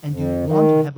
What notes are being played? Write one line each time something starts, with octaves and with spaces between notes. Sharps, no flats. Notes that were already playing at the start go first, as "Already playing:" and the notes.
F2
D#3